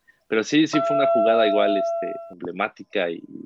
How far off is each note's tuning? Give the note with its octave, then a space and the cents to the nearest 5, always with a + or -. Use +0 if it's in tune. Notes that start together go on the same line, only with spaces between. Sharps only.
E5 +35